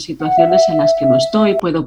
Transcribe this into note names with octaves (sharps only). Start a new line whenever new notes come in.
F#5
E5
E5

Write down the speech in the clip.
situaciones en las que no estoy, puedo